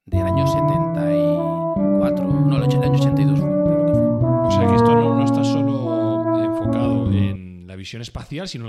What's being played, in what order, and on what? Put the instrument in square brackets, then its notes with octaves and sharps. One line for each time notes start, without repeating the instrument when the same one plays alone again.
[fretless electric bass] F#2 [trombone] E4
[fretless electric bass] C#3
D3
E3
[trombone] D4
E4
[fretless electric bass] G3 [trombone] D4
[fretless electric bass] F#3
[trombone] C#4
[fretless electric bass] D3
[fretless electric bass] C#3 [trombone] B3
[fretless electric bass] C#3
[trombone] C#4
[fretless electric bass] D3
[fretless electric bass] F#3 [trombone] D4
[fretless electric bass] E3
A#2
[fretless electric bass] B2 [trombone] E4
[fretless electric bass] G2
[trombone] A#3
[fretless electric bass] A#2
[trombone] C#4
E4
E4
[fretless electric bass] A#2 [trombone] C#4
[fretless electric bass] A#2
G2